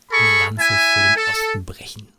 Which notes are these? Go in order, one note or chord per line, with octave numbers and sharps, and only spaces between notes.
G#4 A4 B5 C#6
E4 E5 G#5
A4